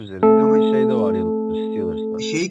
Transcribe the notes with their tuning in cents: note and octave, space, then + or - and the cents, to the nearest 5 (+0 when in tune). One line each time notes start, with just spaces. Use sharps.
A3 +0 C4 +35 A4 -15